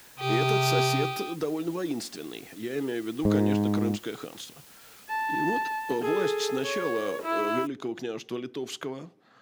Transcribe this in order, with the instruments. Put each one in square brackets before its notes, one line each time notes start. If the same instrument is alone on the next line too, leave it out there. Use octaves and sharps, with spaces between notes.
[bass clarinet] C3 [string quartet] G4 D#6
[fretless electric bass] G#2
[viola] A5
G#4 A4
C#5
E4